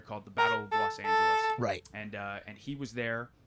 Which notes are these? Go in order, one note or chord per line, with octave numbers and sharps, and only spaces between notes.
A#4
A4
A4